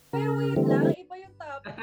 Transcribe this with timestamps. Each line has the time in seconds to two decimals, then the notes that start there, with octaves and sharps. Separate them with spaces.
0.13 C#3 A#4
0.56 D3 E3 G3 A3 C4